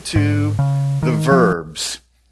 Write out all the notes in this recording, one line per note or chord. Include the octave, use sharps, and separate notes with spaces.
G#2
C#3
D#3
F3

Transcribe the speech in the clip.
to the verbs.